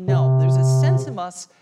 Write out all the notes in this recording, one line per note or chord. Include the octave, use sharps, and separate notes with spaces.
C3